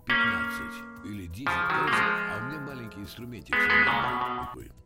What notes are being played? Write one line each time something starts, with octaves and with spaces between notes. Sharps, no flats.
A#3 C#4
C#3 F3
D#3 F#3
A#3
F3 G#3
G#3 B3
G#3 B3
A#2 C#3
B2
B2